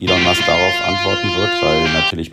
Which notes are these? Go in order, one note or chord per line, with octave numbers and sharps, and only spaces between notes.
F4
G4
F4
F4
G4